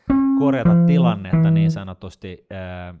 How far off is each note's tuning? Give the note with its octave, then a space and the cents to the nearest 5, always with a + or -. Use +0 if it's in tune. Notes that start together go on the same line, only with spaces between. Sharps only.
C#4 -40
F3 -35
E3 -30